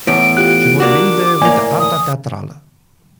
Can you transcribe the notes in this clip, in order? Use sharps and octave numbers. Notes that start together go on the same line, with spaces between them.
E2 A2 D7
F4 G4 F#6 D7
A#3 D4 F#4 D6
A2 A#3 D5 G#5
D#6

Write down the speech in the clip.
Și vorbim de, uite, arta teatrală.